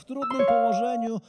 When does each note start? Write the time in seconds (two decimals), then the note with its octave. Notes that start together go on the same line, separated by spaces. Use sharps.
0.22 E6
0.30 C6
0.39 C#5
0.48 F5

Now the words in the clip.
w trudnym położeniu